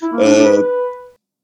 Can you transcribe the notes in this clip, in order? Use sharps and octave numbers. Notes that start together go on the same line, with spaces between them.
E4
A#3
D4
D4
B4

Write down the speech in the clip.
uh,